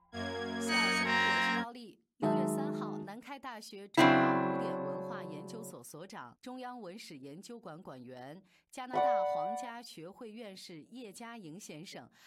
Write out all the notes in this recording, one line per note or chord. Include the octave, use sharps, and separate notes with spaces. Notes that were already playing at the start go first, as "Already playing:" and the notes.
F#2 A#3 G#6
D#4 F#6 C#7
C4 A#5
D#3 F#3 G#3 E5 A5
C#3 F3 F#3 C4 D4 E4
D5 F#5 B5